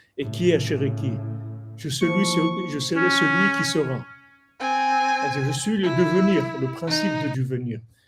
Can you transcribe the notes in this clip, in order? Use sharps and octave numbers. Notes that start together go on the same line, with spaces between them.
A2 C#3
F3 A#3 E4 F4 C#6
C#4
C4 G#5
E4
D#4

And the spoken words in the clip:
et qui est qui je, serai celui qui sera. C'est-à-dire, je suis le devenir, le principe de devenir